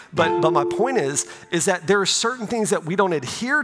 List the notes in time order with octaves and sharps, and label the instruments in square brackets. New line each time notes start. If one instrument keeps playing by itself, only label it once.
[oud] F4 A4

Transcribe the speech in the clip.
But, but my point is, is that there are certain things that we don't adhere